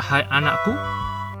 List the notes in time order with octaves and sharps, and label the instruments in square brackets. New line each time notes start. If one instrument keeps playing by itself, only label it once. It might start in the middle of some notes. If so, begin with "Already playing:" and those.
[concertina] B4 E5 [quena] C#6
[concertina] B5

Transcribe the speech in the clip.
hai anakku,